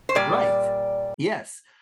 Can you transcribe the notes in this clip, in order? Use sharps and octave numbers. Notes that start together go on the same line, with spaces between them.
C5
A#2 G3 D5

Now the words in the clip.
Right. Yes,